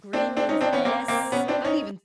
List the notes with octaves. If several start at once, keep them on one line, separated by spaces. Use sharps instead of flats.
C4 D4
C4 D4
C#4 D#4
C4 D4
B3 C#4
A#3 C4
A#3 C4
B3 C#4
C4 D4
C#4 D#4